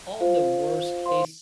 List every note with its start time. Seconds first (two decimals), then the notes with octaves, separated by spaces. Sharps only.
0.20 F4 C5 F5
1.06 C5 F5 C6